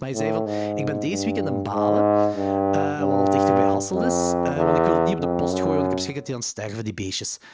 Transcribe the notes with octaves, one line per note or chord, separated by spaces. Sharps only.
A2
G#2
G2
G#2
G2
G2
F2
E2
F2
F#2